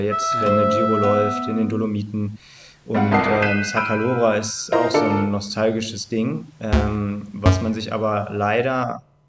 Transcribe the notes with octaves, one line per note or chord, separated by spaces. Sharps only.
E5
D2 C5
B3
G3 C4 F5 F#5
F1 C2 F2 A#4 F#5 C7
F#6 G6 B6 C7 D#7 E7
B5 E6 F6 G6 D7 D#7
E4 F4 A#4 C5 D#5 A#5
D3 F4 A4 A#4 D5 C#7
D2
F#2